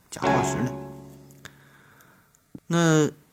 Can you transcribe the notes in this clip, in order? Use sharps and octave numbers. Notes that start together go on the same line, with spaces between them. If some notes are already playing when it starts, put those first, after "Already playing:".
C#2 F#3 A3 G#5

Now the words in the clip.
假化石呢？那